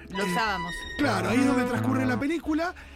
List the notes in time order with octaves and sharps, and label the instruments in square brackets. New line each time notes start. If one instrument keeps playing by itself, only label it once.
[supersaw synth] B5
A#6
A2
B3
A2